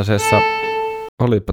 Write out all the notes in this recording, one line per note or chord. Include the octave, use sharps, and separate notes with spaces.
A4